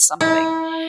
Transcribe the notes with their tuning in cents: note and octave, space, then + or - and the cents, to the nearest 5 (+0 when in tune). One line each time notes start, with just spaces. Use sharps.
E4 -30